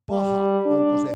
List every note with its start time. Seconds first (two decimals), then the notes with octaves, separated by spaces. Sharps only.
0.11 G3
0.65 D4